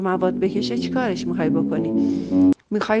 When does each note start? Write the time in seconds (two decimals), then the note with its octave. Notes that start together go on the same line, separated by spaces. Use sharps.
0.14 G1
0.42 E2
0.55 B2
0.76 F2
0.93 E1
1.43 C#2
1.77 A2
1.95 F#2
2.14 A1
2.30 F#2